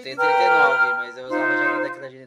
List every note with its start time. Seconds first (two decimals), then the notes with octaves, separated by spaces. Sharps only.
0.18 B4 G5 A#5 F6
1.28 D#4 F4 C5